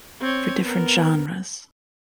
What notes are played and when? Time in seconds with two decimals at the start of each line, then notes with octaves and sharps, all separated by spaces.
0.20 C4 C#5
0.63 B3 A#4